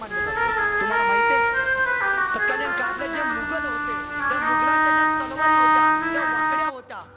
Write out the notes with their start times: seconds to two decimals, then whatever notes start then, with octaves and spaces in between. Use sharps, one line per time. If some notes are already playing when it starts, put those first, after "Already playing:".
0.10 G#4
0.26 A4
0.36 A#4
0.47 A4
0.57 G#4
0.68 G#4
0.79 A4
0.90 A#4
1.54 C5
1.64 C5
1.75 C5
1.85 B4
2.01 G4
2.17 F#4
2.28 F#4
2.38 G#4
2.49 A4
2.65 F4
2.82 F#4
2.98 E4
3.13 D#4
3.29 D4
4.09 D4
4.20 C#4
4.30 D4
4.41 D#4
5.37 D#4
6.01 E4
6.17 D#4
6.33 D#4